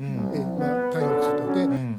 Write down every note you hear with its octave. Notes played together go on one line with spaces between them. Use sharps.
C2
B3
F#2 D3 D4 A4
F#3 C#4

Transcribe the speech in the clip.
えーまあ、単位を大きくすると。で、うん。